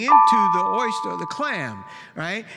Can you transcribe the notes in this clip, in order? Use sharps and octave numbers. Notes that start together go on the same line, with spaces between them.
A5 B5 D6